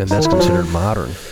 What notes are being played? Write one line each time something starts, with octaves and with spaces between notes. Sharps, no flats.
D#4
D#3
E4
F#3
F3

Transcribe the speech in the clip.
And that's considered modern.